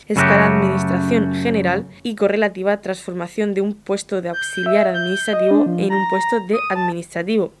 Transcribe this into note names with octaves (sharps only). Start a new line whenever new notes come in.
F#2 C#3 A3 E4 F#4 G4
G6
E5
G6
D#5
D4
F3
A#5
D#6
A5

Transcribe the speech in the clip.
Escala Administración General y correlativa transformación de un puesto de auxiliar administrativo en un puesto de administrativo.